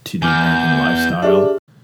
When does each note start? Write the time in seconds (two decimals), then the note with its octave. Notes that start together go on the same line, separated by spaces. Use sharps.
0.22 E2 G#5 D6 F6 G6
1.22 D4 G4 G#4 E5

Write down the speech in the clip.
to the American lifestyle,